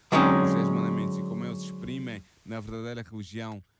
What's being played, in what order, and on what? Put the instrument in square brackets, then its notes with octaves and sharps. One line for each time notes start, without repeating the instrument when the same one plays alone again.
[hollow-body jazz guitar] D3 F#3 G#3 C4 C#4 D#4